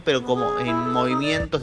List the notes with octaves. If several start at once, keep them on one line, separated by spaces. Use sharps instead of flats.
B3
G#4
E4
A4
D#4
D5